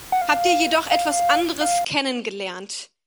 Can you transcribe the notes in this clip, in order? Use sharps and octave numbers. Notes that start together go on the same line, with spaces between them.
F#5
F5
F5
F5